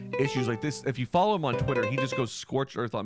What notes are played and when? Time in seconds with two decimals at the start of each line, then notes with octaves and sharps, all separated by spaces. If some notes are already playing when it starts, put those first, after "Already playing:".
Already playing: B2 G3
0.13 B4
0.25 A4
0.37 G4
0.48 A4
1.52 C3 G3 C4 B4
1.68 C5
1.75 B4
1.83 C5
1.98 C5
2.12 C5